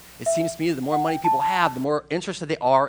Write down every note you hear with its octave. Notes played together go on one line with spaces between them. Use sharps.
E5
F#5
G5
A5
A5